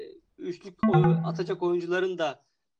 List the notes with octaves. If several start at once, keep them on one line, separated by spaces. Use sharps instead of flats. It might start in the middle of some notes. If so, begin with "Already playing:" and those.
A3
D#3
E3